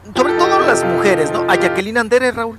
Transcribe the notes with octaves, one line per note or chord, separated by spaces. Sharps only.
F3 G4
A4
D#4
G4
C3
C3 F4
D#4
F3
F3 G4
F4